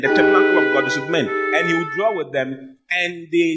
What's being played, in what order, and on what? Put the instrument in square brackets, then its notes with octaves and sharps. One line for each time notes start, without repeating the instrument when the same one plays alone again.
[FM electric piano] D#4 G4 G#4 [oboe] B4
[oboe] A4